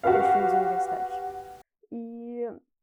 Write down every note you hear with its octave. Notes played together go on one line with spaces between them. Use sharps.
F#4 G4 B4 F5